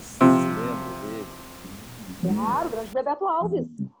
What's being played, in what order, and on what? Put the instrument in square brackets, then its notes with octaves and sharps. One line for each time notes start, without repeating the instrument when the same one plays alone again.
[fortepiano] C3 F3